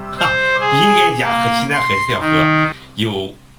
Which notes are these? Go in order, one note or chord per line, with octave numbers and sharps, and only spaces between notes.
C5
G#4
A#3
C6
D#3